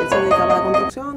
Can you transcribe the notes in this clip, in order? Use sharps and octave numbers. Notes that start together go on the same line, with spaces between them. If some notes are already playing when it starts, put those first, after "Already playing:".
Already playing: B4
C#5
D#5
D#5
D#5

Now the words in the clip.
él se dedicaba a la construcción,